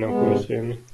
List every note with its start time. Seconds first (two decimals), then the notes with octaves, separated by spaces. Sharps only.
0.05 B3
0.09 G#3
0.14 C3
0.19 G#2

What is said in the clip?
nem fog összejönni.